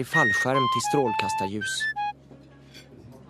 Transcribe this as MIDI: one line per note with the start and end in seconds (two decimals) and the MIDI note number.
0.14 0.43 94
0.54 0.79 84
0.84 1.02 80
1.05 1.45 81
1.61 1.74 91
1.80 1.91 93
1.96 2.10 80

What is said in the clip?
i fallskjerm til strålkastarljus.